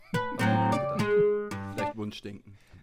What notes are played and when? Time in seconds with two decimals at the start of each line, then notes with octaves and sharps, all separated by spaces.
0.14 B4
0.39 A2 F#3 C4
0.72 C#3 D5
0.99 G#3 G#4
1.51 G2
1.78 D4